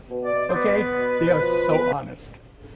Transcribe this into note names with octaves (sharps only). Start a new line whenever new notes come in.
B2
D5
B2
C5
B3 B4
B3
B2
B2
F3
B3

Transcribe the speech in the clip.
Okay? They are so honest.